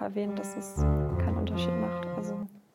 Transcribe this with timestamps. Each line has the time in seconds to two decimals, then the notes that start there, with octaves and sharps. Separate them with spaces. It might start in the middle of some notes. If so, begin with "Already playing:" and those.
0.25 G3
0.76 D2
1.10 F2
1.52 F3